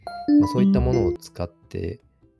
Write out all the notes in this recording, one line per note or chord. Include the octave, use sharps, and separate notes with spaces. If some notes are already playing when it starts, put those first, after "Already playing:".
F5
D4
B5
G3
C#2
F4